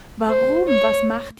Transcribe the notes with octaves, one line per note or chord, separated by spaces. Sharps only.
C5
C#5